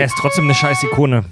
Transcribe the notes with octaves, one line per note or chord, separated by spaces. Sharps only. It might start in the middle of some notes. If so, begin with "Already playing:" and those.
C6 C#6
C#5
F#5
A4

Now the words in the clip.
Er ist trotzdem eine scheiß Ikone.